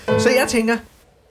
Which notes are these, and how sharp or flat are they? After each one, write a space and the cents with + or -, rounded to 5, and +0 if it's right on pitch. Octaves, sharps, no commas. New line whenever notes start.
A3 +0 B4 +35